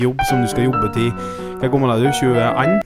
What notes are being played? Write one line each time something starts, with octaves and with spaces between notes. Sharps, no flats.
G5
G3 F#5
D3
A#3 E6
F#2
B3
F#3
B2
B2
A#3 F#5
E3
E5
C#4
E5